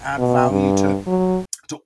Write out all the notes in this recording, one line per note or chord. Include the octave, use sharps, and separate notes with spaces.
B2
G2
F#3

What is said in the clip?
add value to to